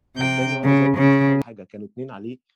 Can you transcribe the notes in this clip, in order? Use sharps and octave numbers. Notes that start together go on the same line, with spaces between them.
C3 G5
C#3
C#3